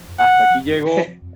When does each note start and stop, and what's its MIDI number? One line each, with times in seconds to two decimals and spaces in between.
0.19 0.57 78